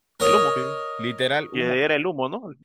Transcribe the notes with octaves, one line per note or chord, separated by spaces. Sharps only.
A#4 C#5 D#5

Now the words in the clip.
el humo. sí, literal, Y era el humo, ¿no?